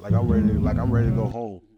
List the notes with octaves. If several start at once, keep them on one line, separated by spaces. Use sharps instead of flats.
G#2 F3
D#2 G#3 A3
A1
D#1 A1 B3 C4
A2
B1 C3 F#3